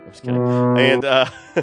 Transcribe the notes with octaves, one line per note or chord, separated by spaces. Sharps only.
B2